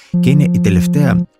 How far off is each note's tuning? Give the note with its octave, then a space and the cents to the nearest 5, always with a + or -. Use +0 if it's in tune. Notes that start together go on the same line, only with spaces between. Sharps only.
F3 +10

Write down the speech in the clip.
Και είναι η τελευταία